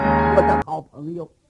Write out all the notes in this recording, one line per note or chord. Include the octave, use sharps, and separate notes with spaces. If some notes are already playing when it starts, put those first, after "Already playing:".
Already playing: D#2 C#3 G#3 C#4 G#5 A#5
G#5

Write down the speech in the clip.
我的好朋友，